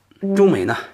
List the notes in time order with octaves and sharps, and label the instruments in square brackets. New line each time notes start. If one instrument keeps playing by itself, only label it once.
[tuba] G3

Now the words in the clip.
中美呢，